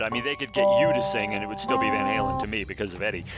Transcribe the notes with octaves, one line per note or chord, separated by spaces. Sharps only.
C#6
G3
C4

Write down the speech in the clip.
I mean, they could get you to sing, and it would still be Van Halen to me because of Eddie.